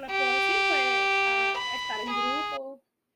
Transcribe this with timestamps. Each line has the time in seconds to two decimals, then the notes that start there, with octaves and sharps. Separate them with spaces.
0.11 G4
1.57 B5
2.10 G#4